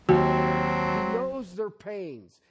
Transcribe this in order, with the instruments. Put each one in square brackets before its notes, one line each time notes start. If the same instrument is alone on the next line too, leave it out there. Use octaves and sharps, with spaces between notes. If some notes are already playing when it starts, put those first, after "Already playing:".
[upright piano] D#2 [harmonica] F#3 C4 [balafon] F#4